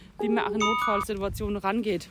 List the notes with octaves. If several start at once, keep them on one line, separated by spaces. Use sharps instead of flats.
G4 G#4 G#5
B5 D#6 C#7
D6 F#6